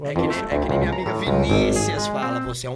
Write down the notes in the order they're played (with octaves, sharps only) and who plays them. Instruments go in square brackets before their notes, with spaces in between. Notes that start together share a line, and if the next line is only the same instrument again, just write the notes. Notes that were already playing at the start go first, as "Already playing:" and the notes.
[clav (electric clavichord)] F2
A3
D2
C#2
A#5
A2
C#2
G#1
G#4
G#3
C4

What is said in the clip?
Um É que, nem, adolescente- é que nem minha amiga Vinícius fala, você é um